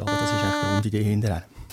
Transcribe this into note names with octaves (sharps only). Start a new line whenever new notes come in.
D4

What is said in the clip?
Oder? Das ist eigentlich die Grundidee hinterher.